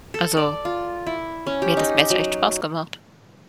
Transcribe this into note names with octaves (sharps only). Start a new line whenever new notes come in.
A4
D5
F4
E4
C#4
G4
D#4
F#3